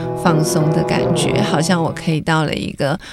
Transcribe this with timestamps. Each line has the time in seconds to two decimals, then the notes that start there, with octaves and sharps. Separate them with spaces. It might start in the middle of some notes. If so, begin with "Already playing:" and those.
Already playing: B2 E3
0.27 G3 B3 F4
0.60 E3
0.94 G3 B3 F4
1.02 F3
1.10 E3
1.19 D3
1.27 C3 E3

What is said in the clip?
放松的感觉，好像我可以到了一个